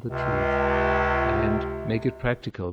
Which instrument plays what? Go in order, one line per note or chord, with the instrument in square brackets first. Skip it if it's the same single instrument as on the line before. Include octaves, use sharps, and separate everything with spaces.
[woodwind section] C#2 C3